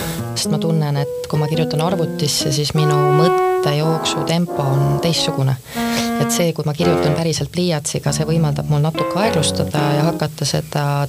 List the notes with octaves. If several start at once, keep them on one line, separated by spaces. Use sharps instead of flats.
E3
A#2
G#3
B4
A#4
B3
F3
D#4
F#4
B2 E3 A3 C4 E4 G#4
F#2 B2 D4 F4
E2 C#4
A#3
F2
D2
E4 C5
F#2 A4 B4 C#5 G#5
F3 D#4 G#4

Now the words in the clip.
sest ma tunnen, et kui ma kirjutan arvutisse, siis minu mõte mõttejooksu tempo on teistsugune. et see, kui ma kirjutan päriselt pliiatsiga, see võimaldab mul natuke aeglustada ja hakata seda